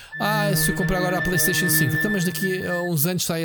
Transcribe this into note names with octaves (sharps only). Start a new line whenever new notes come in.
D#3 A6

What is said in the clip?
Ah, se eu comprar agora a PlayStation 5, então, mas daqui a uns anos sai